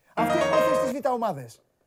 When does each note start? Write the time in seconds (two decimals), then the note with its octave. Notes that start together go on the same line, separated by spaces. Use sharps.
0.17 F2 D#3 A#3 D#4 F5
0.30 D#5
0.41 C#5
0.53 C5 D#5